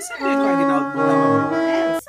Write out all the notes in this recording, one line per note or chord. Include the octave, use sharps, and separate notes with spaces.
C#4
D#3 C#4
E4